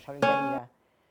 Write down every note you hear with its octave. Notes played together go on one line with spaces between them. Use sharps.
C#4